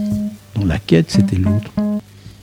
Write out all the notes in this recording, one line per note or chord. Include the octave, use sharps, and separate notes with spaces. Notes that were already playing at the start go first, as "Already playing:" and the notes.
Already playing: G#3
G3
G#3
G#3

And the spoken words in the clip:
dans la quête, c'était l'autre.